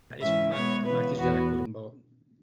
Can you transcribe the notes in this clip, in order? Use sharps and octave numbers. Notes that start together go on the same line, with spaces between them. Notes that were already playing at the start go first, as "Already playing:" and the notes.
G#2 E3 C#4 E5
B2 G#3 B3 C#5
C#3 E3 B3 B4
E2 E3 B3 F#4